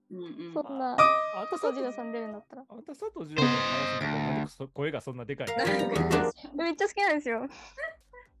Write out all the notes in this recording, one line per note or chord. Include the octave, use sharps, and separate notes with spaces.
D#5 D6 D#6
C#3 B3 C5 D#5
D2 D7
A#4 F5
F3 G3
A#5
E2
F3 G#3 A#3 D4 F#4